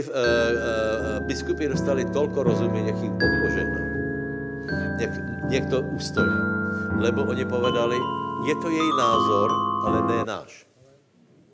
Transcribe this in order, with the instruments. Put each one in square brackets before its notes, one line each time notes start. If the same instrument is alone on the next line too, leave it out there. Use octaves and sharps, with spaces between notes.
[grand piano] D#2 C#3 F3 G#3 C4 [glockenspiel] G6
[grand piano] D#2 C#3 F3 G#3 C4
A2 F#3 B3 E4
A2 F#3 B3 E4
[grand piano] D2 C#3 E3 [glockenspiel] G#6
[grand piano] D2 C#3 E3
[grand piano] F2 D3 G3 [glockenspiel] G6
[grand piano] F2 D3 G3
[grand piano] G2 E3 A3 [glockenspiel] F6
[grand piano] G2 E3 A3
[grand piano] C#3 F3 A3 [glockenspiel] C6
[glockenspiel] C6
B5
[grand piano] C#3 F3 A3
[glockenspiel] D#6
D6
C#6
[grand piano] G#2 E3 G#3 C4 F4 [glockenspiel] C6
[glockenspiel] C6
[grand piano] G#2 E3 G#3 C4 F4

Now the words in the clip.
uh, uh, biskupy dostali tolko rozumy, nech jich Boh požehná. Nech to ustoja. Lebo oni povedali, je to její názor, ale ne náš.